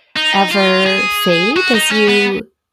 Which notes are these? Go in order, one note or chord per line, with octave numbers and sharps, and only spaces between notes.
D#4
F4
G#4
F#4
D#4
C#4
B3